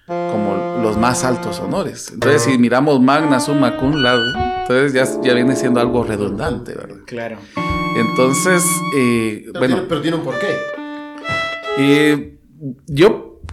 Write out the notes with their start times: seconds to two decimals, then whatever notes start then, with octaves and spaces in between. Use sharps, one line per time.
0.09 F3
2.22 A#2
3.18 D4
3.46 D#4
3.93 F#6
4.37 F#4
4.97 A3 D4 E4 F4 G#4
7.57 D#3 F3 D4 C#6
10.30 D5
10.75 D4
11.23 E5
11.64 G#4 E5